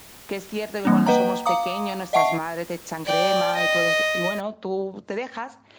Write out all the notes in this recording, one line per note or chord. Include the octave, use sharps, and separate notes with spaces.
E3 G3 A#3 C4 D4
A#3 B4 D#5 F#5 G5 A#5
F5 A#5 D6 D#6
D#5 E5 F#5 A5 C#6 C7
D5 G5
D#5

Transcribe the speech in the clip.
que es cierto que cuando somos pequeños nuestras madres te echan crema y, tú y bueno, tú te dejas,